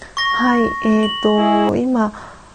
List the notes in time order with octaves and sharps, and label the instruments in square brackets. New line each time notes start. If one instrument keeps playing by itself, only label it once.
[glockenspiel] C#6 A#6
F#7
[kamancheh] E4 G#4